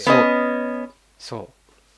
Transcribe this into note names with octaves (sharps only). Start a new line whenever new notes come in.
B3 C#4 D#5